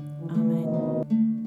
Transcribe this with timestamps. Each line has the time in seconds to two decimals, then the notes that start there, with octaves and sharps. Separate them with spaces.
0.21 E3
0.61 B2 D#3 C4 D#5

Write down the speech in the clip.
Amen.